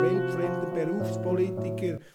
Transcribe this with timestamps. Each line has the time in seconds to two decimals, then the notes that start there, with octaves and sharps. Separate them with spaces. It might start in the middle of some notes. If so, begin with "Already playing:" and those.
Already playing: C3 F#4
0.14 F3
0.43 F3
0.71 F3
1.00 A2
1.28 F#3
1.57 A2